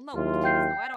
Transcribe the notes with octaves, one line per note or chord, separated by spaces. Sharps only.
D#2 F#3 E4 F4
G5 G6 C7